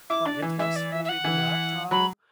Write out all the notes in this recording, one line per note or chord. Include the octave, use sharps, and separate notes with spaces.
E4 D6
D4 D5
E3
E3 E5
D5
E5
E5
F#5
E3
F#3 B5